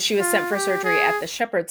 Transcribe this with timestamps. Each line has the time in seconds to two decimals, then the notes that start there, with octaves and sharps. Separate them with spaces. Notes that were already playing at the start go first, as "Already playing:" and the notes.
0.19 F4
0.52 G4
0.84 G#4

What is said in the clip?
she was sent for surgery at the shepherd